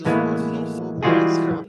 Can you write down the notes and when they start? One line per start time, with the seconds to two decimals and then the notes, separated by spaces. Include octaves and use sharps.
0.05 A2 E3 G#3 A#3 B3
1.03 E3 G3 G#3 F4 F#4 G#4